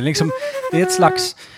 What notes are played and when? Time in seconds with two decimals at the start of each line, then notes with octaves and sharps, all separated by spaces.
0.15 G#4
0.28 C5
0.40 D5
0.53 C#5
0.62 C5
0.71 F#4
0.81 F#4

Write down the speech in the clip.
Liksom, det är ett slags